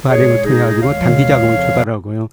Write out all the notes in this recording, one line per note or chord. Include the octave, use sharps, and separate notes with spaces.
A#2 G#3 G#4 C#5
D#4 G#4
D#2 D#3 G#3 C#5 F5
F2 C#3 F3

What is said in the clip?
발행을 통해 가지고 단기 음. 자금을 음. 조달하고요.